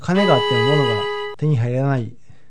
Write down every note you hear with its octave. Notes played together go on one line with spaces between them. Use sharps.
G#4 B5